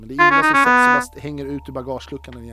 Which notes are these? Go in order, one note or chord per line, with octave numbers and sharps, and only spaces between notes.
F4
C#4
D#4
C#4
B3